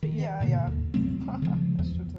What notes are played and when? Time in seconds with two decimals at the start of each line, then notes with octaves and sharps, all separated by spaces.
0.03 D#3
0.40 G#2 B2 D3 A#3
0.67 D#2
0.94 C3 F#3 A3 C4
1.42 C#3 E3 F3 G#3
1.79 E2